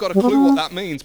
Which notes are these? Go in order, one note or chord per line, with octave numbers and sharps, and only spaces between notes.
G3
B3
C#4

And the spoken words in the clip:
got a clue what that means,